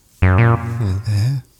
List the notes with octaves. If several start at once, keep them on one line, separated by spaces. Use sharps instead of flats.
F#2
A#2